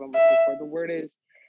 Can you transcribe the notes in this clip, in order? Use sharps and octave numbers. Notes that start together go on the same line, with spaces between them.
E5